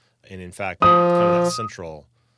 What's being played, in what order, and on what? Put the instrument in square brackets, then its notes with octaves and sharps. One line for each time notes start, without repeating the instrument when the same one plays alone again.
[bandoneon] F3 [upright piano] D#6